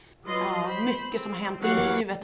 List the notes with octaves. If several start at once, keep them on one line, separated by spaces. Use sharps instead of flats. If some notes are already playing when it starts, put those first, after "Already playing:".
F#3 F4 B4 D#5 C6
C5 B5
C4
E3 F#3 G4 C#5 F5 F#5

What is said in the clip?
ja, mycket som har hänt i livet.